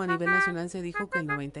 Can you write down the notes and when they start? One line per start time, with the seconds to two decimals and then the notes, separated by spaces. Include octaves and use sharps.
0.09 F#4
0.26 G4
0.95 G#4
1.13 C5
1.29 G#4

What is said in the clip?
a nivel nacional se dijo que el noventa